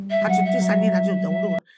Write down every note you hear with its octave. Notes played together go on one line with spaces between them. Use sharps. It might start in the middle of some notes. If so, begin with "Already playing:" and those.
Already playing: G3
E5
G3
F#3 F#5
E5
F#3 E5
G3
F#3